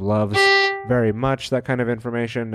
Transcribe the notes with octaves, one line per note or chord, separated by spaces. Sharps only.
G4